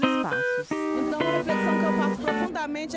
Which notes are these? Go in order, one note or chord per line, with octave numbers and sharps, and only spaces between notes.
C4 D#4 D#5
B4 G6
D#4 G4
D3 F4 B4 E5 C6
G3 G#3 B3 A#4 B4
A3 D4 F#4 A4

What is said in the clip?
espaços. Então, uma reflexão que eu faço profundamente